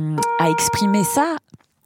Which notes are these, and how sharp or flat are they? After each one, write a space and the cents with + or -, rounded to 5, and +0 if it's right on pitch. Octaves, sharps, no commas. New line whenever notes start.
A#4 +10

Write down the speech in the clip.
à exprimer ça